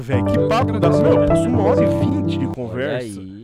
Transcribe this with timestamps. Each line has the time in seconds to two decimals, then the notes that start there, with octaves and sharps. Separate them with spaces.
0.12 G2
0.26 D5
0.36 D3 B4
0.60 G2
0.83 D3 E5
0.94 D5
1.05 G2 B4
1.16 D5
1.30 E3 E5
1.53 G2
1.65 B4
1.77 E3 D5
2.01 G2
2.24 E3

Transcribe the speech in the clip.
velho. Que eu papo da. Meu, passou uma hora e vinte de conversa.